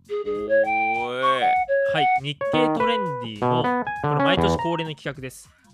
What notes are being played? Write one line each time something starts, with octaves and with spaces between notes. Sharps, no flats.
G#4
G#4
C#5
G5
C#6
F#5
C#5
F#5
C#5
D#3
B4
B2
B3
G#5
D3
C#4
E2
A#5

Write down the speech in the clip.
おーい。はい。日経トレンディのこれ毎年恒例の企画です、